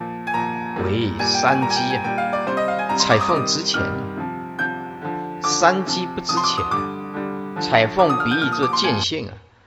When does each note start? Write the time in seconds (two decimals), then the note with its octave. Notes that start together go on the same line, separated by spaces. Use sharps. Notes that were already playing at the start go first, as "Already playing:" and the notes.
Already playing: A#2 F3
0.27 G#5
0.34 A#2 F3 A#5
0.76 A#2 G3
1.19 A#2 G3 G#5
1.34 G5
1.48 G#5
1.62 A#2 G3 A#5
1.70 G#5
1.76 G5
1.90 G#5
2.04 A#2 G3 G5
2.18 F5
2.33 D5
2.47 C3 G3 C5
2.57 D#5
2.68 F5
2.79 G#5
2.89 C3 G3 A#5
3.00 C6
3.10 D6
3.21 D#6
3.28 D6
3.31 C3 D#3 G3 D#6
3.74 C3 D#3 G3 F6
4.17 C3 F3
4.59 C3 F3 G6
5.02 D3 F3
5.44 D3 F3 D6
5.86 C3 F3
6.29 C3 F3 D#6
6.37 C6
6.44 D6
6.57 D#6
6.71 D3 G3 D6
7.14 D3 G3
7.56 D3 F3
7.99 D3 F3 D6
8.09 D#6
8.20 F6
8.31 G6
8.41 A#2 F3 F6
8.52 D#6
8.63 D6
8.73 C6
8.84 A#2 F3 G#5